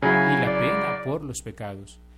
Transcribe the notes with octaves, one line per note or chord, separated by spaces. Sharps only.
C#3 F#3 E4 G#5
D5